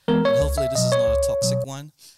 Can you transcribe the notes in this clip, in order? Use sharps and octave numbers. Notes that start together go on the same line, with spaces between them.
E3 G#3 B3 A#4
C#5
C#2
E5
B2 F#3 D#5
C#5
C#2
B2 F#3